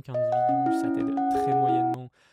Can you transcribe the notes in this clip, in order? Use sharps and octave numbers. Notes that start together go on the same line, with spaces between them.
D#5
F#5
C#4
E4
C#4
C#4
F#5
G#4
F#5
E4